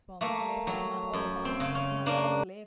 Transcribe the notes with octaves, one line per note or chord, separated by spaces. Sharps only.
A3 A#3
F#3
F#2
C4
C#3
C#4
A#3 D4